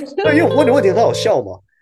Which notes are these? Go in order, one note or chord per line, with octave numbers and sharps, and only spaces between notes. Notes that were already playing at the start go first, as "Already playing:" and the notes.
A2 E3 A4 C5
C5
B4 D5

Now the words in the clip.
对，因为我们问的问题很好笑嘛。